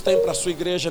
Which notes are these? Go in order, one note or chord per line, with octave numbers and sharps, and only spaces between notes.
C#5
A#4